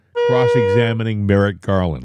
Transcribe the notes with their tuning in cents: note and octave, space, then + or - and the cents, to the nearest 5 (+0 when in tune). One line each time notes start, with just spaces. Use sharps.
A#4 +45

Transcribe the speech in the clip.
cross-examining Merrick Garland.